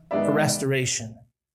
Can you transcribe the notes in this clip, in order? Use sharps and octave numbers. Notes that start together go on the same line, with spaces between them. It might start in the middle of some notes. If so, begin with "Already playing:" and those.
D#3 G#3 B3 D5 E5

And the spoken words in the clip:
for restoration.